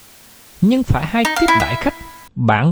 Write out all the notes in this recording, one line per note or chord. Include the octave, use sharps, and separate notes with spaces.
D#4
F5
E4
E5